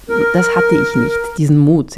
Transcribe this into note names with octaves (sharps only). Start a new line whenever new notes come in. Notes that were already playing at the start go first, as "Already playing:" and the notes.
A#4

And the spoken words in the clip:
das hatte ich nicht, diesen Mut.